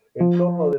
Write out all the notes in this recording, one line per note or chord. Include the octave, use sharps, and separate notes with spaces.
F3